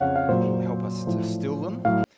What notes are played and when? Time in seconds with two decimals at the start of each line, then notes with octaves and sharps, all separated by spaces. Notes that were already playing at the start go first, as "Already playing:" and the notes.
Already playing: F2 C#3 F3 C#5 F5 F#5
0.16 F5
0.29 A#2 F#3 C5
1.07 A2 F3
1.85 A2 F#3 F5